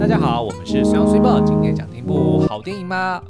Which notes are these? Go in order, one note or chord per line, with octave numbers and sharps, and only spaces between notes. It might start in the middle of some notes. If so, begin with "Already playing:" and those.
Already playing: D#2 C#3 F3
D#2 D#3 G#3
F#2 D#3 F#3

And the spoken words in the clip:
大家好，我们是虽阳虽报，今天想听部好电影吗？